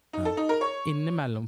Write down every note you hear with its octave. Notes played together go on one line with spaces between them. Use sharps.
D#4
A4
D#4
A#4
C#5